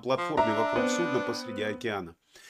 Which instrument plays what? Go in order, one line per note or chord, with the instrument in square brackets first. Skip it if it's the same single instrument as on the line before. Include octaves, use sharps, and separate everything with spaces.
[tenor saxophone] F3
[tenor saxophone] D4 [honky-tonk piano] E5 A#5
[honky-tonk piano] B3 C4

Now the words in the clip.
платформе вокруг судна посреди океана.